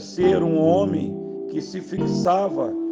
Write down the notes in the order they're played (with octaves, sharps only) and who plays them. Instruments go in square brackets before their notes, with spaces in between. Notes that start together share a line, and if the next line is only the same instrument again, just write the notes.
[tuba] E2 [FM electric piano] E3 G3 C#4 G4
[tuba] G2
[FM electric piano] D3 G3 A#3 E4 A#4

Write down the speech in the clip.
ser um homem que se fixava